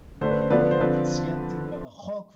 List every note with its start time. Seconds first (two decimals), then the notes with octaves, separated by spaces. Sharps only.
0.21 D3 A3 D4 C5
0.31 B4
0.41 C5
0.50 D3 F3 B3 D4 B4 D5
0.61 B4
0.71 C5
0.81 D3 F3 C4 B4 D5